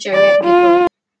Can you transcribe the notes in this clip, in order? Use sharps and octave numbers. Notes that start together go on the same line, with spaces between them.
D5
F4